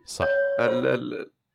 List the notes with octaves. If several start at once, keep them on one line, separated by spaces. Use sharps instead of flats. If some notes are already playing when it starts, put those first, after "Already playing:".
Already playing: F4
C#5
F4 C5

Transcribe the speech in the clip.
صح. ال- ال-